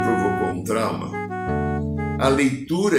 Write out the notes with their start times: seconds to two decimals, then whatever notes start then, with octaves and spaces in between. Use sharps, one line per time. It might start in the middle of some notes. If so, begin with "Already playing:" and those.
Already playing: G#2 F#3 B3 D4 F#4
1.13 G#4
1.30 F#4
1.47 E2 D3 A3 D4
1.98 G#4
2.23 A4